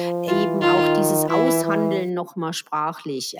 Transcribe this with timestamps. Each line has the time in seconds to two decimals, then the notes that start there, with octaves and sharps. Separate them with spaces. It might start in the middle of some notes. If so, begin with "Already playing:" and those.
Already playing: F3
0.28 E3 F4
0.61 D#3 F4
1.29 E3 E4
1.64 E3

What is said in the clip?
eben auch dieses Aushandeln nochmal sprachlich.